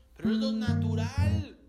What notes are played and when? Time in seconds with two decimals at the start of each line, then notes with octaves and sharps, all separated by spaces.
0.25 A3
0.67 G2 D#3 A#3
1.17 F2 G#2